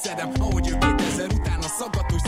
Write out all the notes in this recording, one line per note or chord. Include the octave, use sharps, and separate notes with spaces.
C4
D4 G#4